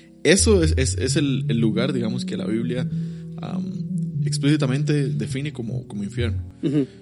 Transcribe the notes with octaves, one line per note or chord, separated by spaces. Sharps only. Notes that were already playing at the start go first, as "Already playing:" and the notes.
E2
E2
F#2
C#3
C#3
D3
C#3
F#3
E3
E3
E3
F#3
E3
F#3
E3
C#3
D3
B2
B2
F#2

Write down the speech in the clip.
eso es, es- es el, el lugar, digamos, que la Biblia am, explícitamente define como, como infierno. Ujú,